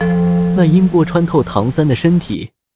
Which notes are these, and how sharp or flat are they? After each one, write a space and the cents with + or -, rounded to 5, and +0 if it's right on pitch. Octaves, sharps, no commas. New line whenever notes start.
F3 +0 A4 +0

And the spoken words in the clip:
那音波穿透唐三的身体，